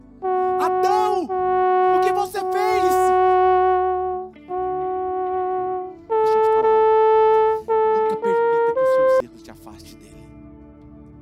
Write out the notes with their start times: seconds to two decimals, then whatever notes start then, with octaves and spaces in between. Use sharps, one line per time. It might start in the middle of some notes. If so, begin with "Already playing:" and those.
0.24 F#4
1.30 F#4
2.37 F#4
4.51 F#4
6.11 A4
6.63 A4
7.69 A4
8.23 A#4
8.77 C5